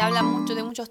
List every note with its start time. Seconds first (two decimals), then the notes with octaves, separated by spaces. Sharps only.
0.01 F3 C6
0.11 D6
0.21 G#3 B3 D4 B5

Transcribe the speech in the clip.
habla mucho de muchos